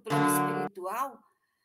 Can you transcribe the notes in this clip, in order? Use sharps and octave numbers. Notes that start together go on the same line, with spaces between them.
D3 F#3 A#3